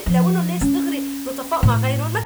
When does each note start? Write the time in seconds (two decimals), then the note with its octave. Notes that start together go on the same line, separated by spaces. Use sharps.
0.06 F3
0.61 C#4
1.63 A2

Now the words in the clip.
لو إنه الناس دغري لطفاء مع غيرهم ما